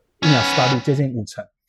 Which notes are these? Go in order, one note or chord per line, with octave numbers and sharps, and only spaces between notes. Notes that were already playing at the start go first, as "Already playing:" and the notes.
B3 C#4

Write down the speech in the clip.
疫苗施打率接近五成。